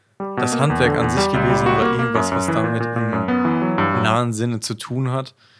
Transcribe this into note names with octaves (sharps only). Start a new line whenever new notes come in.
G3
B2
A#3
E2
D3
E2
G3
C#2
G3
F#4
A#3
A#3
F#2
F#2
E3
A#2
A#2
A#2
F#2
B3
E3
F#3
G2
F#3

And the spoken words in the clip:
das Handwerk an sich gewesen oder irgendwas, was damit im nahen Sinne zu tun hat.